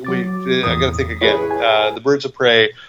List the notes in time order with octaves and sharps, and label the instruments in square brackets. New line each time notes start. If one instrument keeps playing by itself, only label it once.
[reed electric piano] F#3 D6 A6
[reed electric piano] E2 A2 [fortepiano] D#6
[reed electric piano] E4 [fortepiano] G#4 B4 C#5
[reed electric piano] G#5